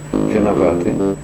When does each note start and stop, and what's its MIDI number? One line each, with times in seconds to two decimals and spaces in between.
0.12 0.33 32
0.35 0.49 35
0.55 0.67 37
0.71 0.85 41
0.85 0.96 27
0.99 1.11 43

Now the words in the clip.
виноваты